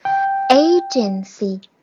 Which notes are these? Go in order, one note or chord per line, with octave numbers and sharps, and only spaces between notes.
G5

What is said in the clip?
agency,